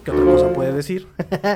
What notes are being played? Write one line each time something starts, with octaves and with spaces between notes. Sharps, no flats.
D2
F3